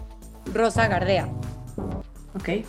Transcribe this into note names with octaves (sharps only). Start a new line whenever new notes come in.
G2 B2 D3 D#3
G#1 F#2 G3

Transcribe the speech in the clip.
Rosa Gardea. Ok.